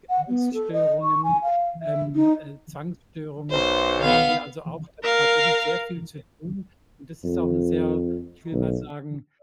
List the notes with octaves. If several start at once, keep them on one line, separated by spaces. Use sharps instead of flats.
F#5
B3
A4
D#5
C#6
G#5
F5
E5
D#4
B1 C5
B3 F5
A#4 F5
F2
B1